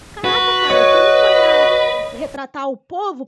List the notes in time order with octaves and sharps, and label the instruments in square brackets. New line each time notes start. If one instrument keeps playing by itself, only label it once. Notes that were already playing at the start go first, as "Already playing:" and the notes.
[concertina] F#4 [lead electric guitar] B4
[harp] C#5 [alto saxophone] D#5